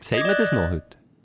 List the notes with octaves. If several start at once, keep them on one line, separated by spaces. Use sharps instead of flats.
D5 D#5 D6 F#6 G#6